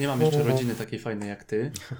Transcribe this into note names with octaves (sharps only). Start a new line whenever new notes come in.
D#3
D3
C3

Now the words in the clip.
Nie mam jeszcze rodziny takiej fajnej jak ty.